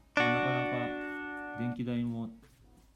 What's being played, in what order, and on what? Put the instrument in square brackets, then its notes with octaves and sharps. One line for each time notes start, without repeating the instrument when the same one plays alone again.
[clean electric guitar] D4 F#4